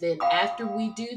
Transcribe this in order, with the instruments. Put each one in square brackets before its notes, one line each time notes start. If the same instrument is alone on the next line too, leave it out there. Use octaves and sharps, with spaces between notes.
[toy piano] F5 G5 B5 D#6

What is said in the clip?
then after we do